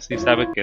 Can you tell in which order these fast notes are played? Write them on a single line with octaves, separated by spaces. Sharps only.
C#5 F4 E4